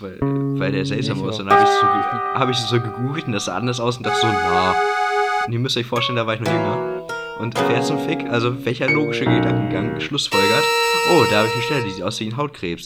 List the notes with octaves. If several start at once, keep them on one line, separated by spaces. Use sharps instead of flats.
C#3
G4 D#5 F#5
G#4 F#5
C#5
E3 F#3 A#3
A#4
C#3 F#3 A#3 B3 G#4
A#2 C#7
B1 F#2
D#2
A#4 E6